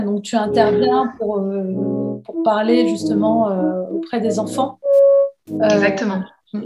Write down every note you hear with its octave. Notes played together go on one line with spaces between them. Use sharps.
E2 B2 F#3 C#4 G#4
B2 G#3 C#4
E4
E4
G#2 E3 A3 D#4
D#4
E4
A2 F#3 B3 D#4 D#5
C#5
C#5
G#2 D#3 G#3 B3 D#4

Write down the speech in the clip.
Donc, tu interviens pour, pour parler justement auprès des enfants. Exactement.